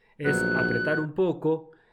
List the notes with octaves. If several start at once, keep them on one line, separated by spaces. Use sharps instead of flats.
A#1 F#3 B3 F#6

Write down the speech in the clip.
es apretar un poco,